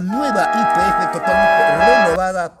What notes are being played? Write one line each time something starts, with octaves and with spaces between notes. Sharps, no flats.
A#3 D#4 G4 E5 G#5
G3 C#4 E4 G4 E5 G#5
E5 G#5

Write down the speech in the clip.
nueva IPF totalmente renovada